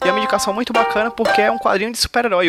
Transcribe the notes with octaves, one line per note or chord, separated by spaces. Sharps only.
C4
G4 A#4
D5 G5